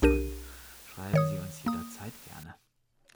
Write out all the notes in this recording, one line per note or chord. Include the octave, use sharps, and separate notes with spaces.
B1 D4 G4 A#4 D#7
D#3 C#5 D#6
A#3 D#6